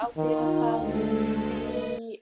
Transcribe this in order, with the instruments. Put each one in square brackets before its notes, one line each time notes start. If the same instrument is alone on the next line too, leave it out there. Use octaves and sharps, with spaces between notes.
[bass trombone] D#3 [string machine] D#4 F4
[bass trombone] D2 [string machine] G#3 A3 A4
[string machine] B4 D#5